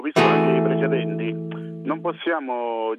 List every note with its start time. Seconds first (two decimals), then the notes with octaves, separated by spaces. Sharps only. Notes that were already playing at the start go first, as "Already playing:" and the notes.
0.16 E3 A3 F#4 G#4